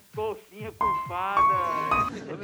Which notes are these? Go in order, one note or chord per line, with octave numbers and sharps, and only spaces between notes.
C6
C#6
D#6